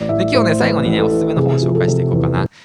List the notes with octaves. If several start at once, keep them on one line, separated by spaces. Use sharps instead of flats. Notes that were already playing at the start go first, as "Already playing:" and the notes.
Already playing: A1 D5
A2 E5
A2 C5
E3 B4
A1
A4
E3
C3 G#4
F3
A4
C3
E2